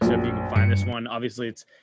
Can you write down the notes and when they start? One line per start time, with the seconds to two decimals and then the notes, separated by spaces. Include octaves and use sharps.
0.01 A#1 F#2
0.56 G2 C#7